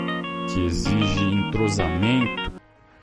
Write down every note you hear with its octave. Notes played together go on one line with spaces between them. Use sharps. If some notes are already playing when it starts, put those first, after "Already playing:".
Already playing: F3 A#3 C#4
D#5
C#5
D#3 A#3 C#4
D#5
C#5
A#4
G#4
F#3 C#4 F#4
A#4
C#5
C5
A#4